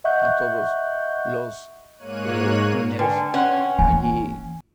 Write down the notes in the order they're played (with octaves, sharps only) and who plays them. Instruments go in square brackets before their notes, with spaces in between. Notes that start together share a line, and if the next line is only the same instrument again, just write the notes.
[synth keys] D#5 E5 F#5 C#6 F#6 G6
[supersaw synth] G#2 A#3 C#5 F#6 D#7
[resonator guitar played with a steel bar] D3 [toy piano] B4 G5 G#5
[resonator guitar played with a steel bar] C#4 [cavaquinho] F#5 C6
[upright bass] E3 A#3 [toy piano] G#5